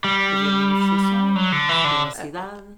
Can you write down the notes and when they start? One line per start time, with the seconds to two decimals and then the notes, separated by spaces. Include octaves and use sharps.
0.04 G3
1.36 F#3
1.52 D3
1.69 E3
1.84 D3